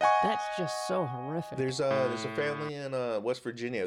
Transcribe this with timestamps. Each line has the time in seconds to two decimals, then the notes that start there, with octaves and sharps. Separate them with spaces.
0.01 D#5 F#5 G#5 C#6
1.91 A2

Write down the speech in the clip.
That's just so horrific. There's a there's a family in uh, West Virginia.